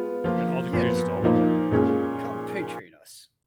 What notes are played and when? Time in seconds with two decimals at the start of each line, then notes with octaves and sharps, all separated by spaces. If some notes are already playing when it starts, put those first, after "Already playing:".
Already playing: G#3 B3 F4
0.24 F3 A#3 F4
0.73 A#2 F3 B3
1.22 A#2 F3 A#3 D#4
1.71 A#2 G#3 C#4 F4 G#4